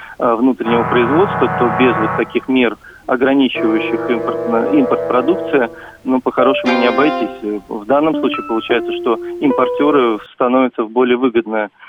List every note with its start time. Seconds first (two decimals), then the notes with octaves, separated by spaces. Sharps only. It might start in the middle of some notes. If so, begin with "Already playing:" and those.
0.64 F#2 B2 D#3 E3 F#3 G#3
3.55 A#2 E3
6.38 D5
6.66 C4 F4 G4 F5 G6
8.14 D4
8.34 E6
8.70 F4
9.50 B4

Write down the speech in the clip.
э, внутреннего производства, то без вот таких мер, ограничивающих импорт, импорт продукции, ну, по-хорошему не обойтись. В данном случае получается, что импортеры становятся в более выгодное